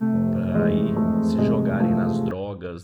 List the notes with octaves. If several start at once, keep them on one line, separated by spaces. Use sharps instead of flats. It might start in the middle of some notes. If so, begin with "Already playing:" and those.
Already playing: C3 A3
F1
E2 G#3
F1 A3
C3 G#3
F3 A3